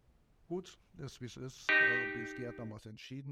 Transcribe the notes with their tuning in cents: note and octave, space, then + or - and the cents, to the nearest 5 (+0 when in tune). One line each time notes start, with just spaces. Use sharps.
D#4 -10 G4 +0